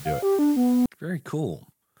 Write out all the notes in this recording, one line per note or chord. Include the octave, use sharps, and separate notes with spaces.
F5
G4
D4
B3